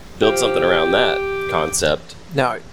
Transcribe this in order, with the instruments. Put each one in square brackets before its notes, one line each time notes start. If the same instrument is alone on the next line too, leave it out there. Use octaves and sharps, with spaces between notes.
[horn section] C3 F3 G4